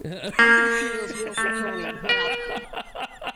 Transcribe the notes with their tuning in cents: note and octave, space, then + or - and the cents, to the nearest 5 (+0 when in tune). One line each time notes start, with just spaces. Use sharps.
A#3 -10
A3 +20
A#4 +45